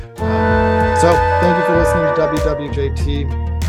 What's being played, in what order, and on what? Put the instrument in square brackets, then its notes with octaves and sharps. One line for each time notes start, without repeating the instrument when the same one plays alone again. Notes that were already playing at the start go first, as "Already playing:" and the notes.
[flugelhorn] A3 [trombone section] D#4 B4 [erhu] A5
[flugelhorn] D5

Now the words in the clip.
Um, so thank you for listening to WWJT.